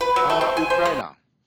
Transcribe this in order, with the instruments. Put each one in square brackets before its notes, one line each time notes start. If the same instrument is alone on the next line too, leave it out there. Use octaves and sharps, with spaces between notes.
[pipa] B4
F#3
A3
C4
G#5
C5
G#3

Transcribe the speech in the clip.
아, 우크라이나.